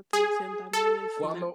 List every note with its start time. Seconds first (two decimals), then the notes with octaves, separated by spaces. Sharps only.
0.13 G#4
0.73 A4